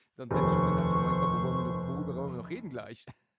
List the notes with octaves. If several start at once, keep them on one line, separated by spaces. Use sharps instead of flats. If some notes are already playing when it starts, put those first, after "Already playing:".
F1 D#2 C5 C#6